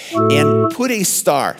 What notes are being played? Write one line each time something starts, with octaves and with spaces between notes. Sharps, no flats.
A2 A3 F#4 A4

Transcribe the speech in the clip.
And put a star,